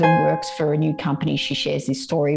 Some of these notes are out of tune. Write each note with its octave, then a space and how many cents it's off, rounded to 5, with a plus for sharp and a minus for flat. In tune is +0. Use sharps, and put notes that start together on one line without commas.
C5 +0 G#5 +0